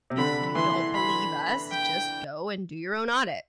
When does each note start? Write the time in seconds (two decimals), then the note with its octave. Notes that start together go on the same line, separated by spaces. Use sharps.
0.10 C3
0.17 D3 B5
0.55 E3 C6
0.94 B5
1.71 G5